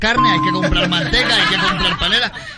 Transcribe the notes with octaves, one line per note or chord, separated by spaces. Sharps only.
C#3 D#4 C6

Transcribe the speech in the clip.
carne, hay que comprar manteca, hay que comprar panela.